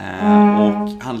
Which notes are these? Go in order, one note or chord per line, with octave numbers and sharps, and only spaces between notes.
G#3